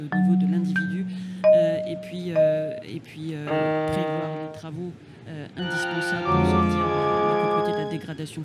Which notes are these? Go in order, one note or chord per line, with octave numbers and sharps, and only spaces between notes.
F#3
G6
D#5
D#5
D#3
F3 G5 A#5 F6 F#6
F2 D3 F#3 G#3 D6
G#3 G#6